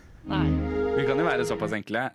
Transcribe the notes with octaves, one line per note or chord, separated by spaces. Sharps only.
D#2 D#3 G#3 C4 D#4
G#4 A#4 F5
E3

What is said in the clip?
Nei. Vi kan jo være såpass enkle.